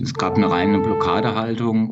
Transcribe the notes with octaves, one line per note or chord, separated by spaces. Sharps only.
A4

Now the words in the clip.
es gab eine reine Blockadehaltung